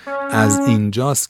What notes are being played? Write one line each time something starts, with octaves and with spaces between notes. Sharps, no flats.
C#4